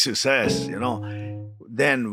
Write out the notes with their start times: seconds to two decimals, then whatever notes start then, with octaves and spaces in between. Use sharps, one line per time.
0.44 C2 A2 F3 C#4
0.80 G#2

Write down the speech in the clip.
success, you know. Then